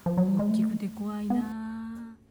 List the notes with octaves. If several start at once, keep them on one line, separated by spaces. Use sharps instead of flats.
F3
F#3
G3
G#3
A3
B3